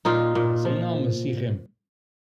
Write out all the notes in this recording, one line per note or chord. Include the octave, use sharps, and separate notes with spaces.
A#2 D#4 F4
A#2
F3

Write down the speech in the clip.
Uh, sy naam is Sichem.